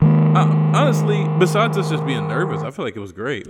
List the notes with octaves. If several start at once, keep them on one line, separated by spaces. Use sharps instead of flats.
D#3 G#3 A#3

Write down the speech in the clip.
I, honestly, besides us just being nervous, I feel like it was great.